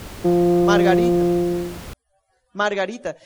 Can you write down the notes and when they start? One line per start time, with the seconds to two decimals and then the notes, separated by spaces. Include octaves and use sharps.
0.25 F3